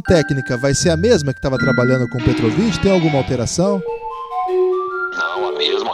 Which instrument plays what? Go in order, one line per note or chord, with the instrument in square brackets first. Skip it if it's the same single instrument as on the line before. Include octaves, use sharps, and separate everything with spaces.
[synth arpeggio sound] D4 G5 F6 [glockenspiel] G6
[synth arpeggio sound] F2
[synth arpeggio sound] D#3 A#3 B3 [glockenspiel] F6 B6
[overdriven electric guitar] D#4 F#4
E2
C#4
E4
F#2 F#5
[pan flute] A#4
A5
C6
F#5
F#4
D6
F6
F6
F#4
A4
G4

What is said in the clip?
técnica vai ser a mesma que estava trabalhando com o Petrovic? Tem alguma alteração? Não, a mesma,